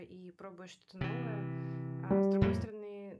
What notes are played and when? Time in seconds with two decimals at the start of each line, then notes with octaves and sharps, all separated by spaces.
1.01 C3 E3
2.10 G3
2.41 F2 A2 A#3